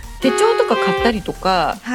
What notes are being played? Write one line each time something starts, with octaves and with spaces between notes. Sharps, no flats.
F#4 G#4
G4 C5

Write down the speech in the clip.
手帳とか買ったりとか